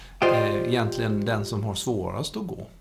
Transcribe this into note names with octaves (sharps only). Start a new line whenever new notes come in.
F4 G4 C5 D5 D#5 G5